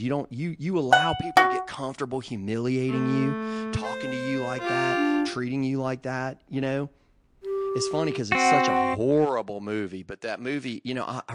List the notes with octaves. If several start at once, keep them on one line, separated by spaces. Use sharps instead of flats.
F#5
F#4
A3
C5
F4 G4
D4
G4
C4 F#4 F#5